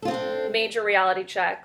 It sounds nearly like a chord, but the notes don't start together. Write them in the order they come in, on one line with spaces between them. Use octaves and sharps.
A4 F4 C4 D#4 D4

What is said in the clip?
major reality check.